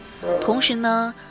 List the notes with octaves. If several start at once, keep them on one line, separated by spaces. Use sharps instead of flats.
F2
F3
D#3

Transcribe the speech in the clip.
同时呢。